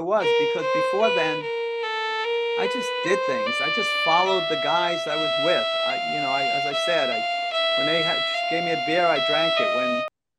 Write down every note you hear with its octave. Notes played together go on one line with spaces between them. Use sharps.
A#4
C5
B4
A#4
A4
A#4
B4
C5
D5
E5
E5
F5
E5
F5
E5
F5
E5
D#5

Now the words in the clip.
was because before then i just did things i just followed the guys i was with i you know i as i said i when they had gave me a beer i drank it when